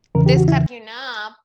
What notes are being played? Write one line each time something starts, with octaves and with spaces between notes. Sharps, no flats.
E2 C#3 E3 A#4
G4
F#4
E4